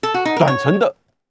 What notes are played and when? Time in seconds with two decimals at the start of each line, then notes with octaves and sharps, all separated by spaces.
0.03 A4
0.14 F#4
0.25 D#4
0.36 A#4
0.48 C#5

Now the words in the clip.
短程的